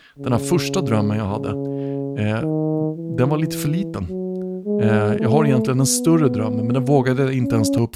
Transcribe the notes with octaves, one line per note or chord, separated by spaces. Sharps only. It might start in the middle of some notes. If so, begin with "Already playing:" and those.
C#3
C#3
D#3
E3
F#3
G#3
A3
B3
C#4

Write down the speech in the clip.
den här första drömmen jag hade, Eh, den var lite för liten. Eh, jag har egentligen en större dröm, men den vågade jag inte ens ta upp